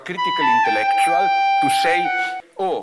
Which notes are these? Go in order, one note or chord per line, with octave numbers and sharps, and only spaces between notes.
B5
A5
G5
G5
F#5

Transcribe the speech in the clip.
critical intellectual to say, oh,